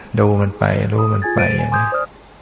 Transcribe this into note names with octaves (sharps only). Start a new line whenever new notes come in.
D#6
F4 G#4 G#5 G#6 A6
B4 C5 A6 D7 D#7
G#5
G#5 C6 D6 D#6 G6 G#6
C5 D5 D#6 F6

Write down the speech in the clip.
ดูมันไปรู้มันไปอย่างนี้